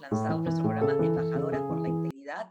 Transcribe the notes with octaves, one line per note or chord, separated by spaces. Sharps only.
A2
E3
E3
A2
C#3 A4
E3
E3
C#3
C#3 G#4
E3
E3